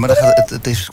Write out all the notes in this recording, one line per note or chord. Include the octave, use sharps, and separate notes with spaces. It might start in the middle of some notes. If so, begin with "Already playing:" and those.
C5
D5
E5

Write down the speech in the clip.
maar dan gaat het, het heeft